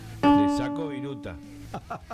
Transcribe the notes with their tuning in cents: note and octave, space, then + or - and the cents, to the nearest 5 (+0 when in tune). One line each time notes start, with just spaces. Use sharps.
D4 -30